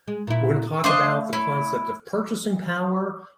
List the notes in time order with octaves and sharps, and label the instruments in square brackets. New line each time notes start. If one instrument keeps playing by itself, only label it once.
[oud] G#3
A#2 E4
[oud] A3 F5 [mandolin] D4 C5 D#5
[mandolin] E4 [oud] C#5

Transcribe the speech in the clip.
We're going to talk about the concept of purchasing power.